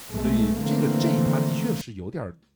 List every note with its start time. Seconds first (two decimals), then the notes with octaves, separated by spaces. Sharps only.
0.13 B1 G#3 A3
0.56 D3 E3 F3 A3 A#3 C4